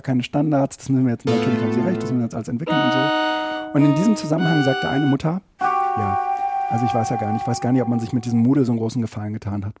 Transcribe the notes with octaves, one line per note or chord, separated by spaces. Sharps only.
A2 A3 B3 F4 A4
D#4 F#5
D#4
G4 F#5
F#4 G4 G5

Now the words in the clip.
keine Standards. Das müssen wir jetzt natürlich, haben sie recht, das müssen wir jetzt alles entwickeln und so. Und in diesem Zusammenhang sagte eine Mutter, ja, also ich weiß ja gar nicht, ich weiß gar nicht, ob man sich mit diesem Moodle so einen großen Gefallen getan hat.